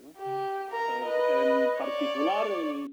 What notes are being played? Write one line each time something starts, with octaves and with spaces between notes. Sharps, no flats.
G4
A#4 A#5
B4 D#5
C#5 D5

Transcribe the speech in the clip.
¿no? en particular en